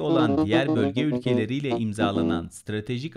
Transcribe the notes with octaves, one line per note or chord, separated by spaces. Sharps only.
E3
D#3
C#3
D#3
E3
D#3
B2
C#3
B2
B2
B2
A#2
E2
E2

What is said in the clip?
olan diğer bölge ülkeleriyle imzalanan stratejik